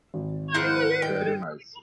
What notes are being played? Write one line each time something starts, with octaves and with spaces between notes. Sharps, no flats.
G#1
F3 G#3 E4 A#4 C5 F#5 F#6
D#3 G5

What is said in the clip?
Very nice.